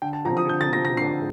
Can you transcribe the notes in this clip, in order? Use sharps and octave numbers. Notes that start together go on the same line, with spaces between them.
D3 G5
A5
F3 A#5
C4
D#6
D3 G6
A6
F3 C4 A#6
A#6
D3 C7